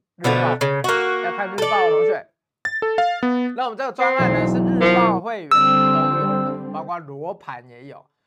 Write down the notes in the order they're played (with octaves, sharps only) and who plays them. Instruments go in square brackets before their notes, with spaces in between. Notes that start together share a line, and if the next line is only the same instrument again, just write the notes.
[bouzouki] B2 D3 F3 A3
C#3
A#3 F#4
A4 D5
[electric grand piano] A6
A4
F5
B3
[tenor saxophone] C4
[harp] E1 B1 G#4
[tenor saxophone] F3 [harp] A#4
[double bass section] D3 G3 C4 [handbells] E6